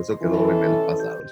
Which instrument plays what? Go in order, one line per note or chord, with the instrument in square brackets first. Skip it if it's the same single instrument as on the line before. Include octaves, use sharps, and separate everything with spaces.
[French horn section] E2 C#4 A4 [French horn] E3